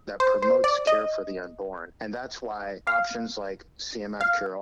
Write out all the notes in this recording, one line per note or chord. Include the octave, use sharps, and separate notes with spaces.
C5
C5
D5
D#5
F5
F5